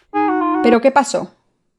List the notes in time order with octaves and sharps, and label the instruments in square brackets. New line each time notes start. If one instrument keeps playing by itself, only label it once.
[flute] D#4 [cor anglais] G#4
[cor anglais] F#4
F4
F#4